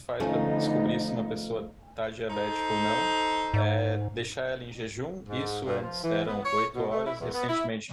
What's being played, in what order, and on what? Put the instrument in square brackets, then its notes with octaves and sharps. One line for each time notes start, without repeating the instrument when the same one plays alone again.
[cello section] D3 B3 D#4 [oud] F3 A3 C#4
[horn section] D#4 A4 C5
[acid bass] G#2
[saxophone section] G#2
G2
F3
E3
B3
C#5
B2
A3
E4
E2
B3
E4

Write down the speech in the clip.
faz para descobrir se uma pessoa está diabética ou não é deixar ela em jejum. Isso antes eram 8 horas, recentemente